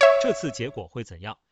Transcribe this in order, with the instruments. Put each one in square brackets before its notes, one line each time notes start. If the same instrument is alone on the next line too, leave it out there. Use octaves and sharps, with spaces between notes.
[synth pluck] C#5 E5